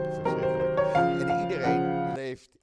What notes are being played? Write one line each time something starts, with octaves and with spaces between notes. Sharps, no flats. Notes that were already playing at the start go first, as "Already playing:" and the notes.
Already playing: C3 D#3 F#3 C5
C3 D#3 F#3 A#4
C5
C5
C#5
C#3 F3 F5
F5
C#3 F3 F#5